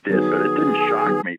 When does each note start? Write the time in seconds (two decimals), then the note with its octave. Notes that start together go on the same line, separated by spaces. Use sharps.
0.09 D#3 F#3 B3 D#4 G#4 A#4
1.03 D#3 F#3 B3 D#4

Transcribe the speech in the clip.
did, but it didn't shock me